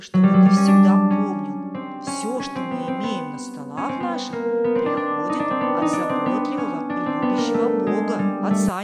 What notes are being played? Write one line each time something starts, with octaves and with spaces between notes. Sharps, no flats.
F#3
G3
F#3
G3
C#4
D4
C#4
C4
C#4
C#4
C4
B3
C4
B3
C#4
C4
B3
A#3
B3
C4
D4
D4
D#4
D4
C4
B3
D#4
D4
C4
B3
C#4
D4
C4
B3
A#3
A3
G#3
G3
A3